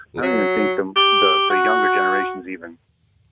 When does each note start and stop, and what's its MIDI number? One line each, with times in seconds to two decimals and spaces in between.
0.23 0.74 54
0.96 1.47 67
1.50 2.39 66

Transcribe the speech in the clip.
I don't even think the the, the younger generations even